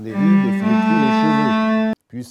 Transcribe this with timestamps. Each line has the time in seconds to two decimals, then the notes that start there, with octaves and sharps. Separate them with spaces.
0.11 G3
0.63 A3